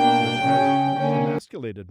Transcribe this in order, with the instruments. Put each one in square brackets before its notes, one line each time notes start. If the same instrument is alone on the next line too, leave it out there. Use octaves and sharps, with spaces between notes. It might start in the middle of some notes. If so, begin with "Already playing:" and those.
Already playing: [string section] B2 A#3 D4 G5
C#3 F#3 C#4
D3 A#3 C#4